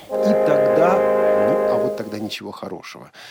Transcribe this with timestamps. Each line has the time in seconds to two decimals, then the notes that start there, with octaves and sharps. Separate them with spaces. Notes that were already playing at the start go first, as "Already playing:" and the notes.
0.11 D#2 G#3 C4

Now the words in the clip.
И тогда ну, а вот тогда ничего хорошего.